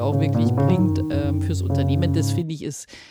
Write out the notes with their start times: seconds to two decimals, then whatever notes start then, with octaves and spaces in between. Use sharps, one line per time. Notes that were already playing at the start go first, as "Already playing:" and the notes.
Already playing: G#2
0.12 C#3
0.34 A#2
0.45 B2
0.57 C#3
0.68 F#3
0.79 G#2 D#3
0.91 F#2
1.13 F#2
1.24 F#2
1.70 C#3
2.15 G#2